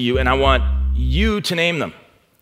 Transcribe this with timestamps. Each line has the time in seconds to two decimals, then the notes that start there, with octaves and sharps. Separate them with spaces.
0.14 C#2
0.45 C2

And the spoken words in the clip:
you, and I want you to name them.